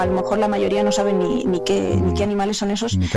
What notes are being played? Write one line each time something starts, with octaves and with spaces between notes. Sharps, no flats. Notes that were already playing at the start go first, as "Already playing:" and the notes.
Already playing: B2 G#4 C5
C5 D#5
G#4 C5
B2 G4 B4
F4 G#4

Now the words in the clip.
a lo mejor la mayoría no sabe ni, ni, qué, ni qué mm. animales son esos,